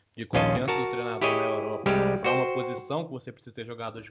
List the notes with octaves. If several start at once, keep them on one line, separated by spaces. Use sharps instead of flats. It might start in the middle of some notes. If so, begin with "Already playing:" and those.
A#1 D#2 C#4 F4 D#5 A5
F#4 A#4 A5
E4 G4 G#4 C#5 D#5
C2 G3 G#3 G4
F#4 C5 G5